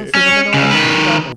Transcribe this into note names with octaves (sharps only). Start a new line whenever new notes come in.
C#4
C#2 C#3
D#3 B4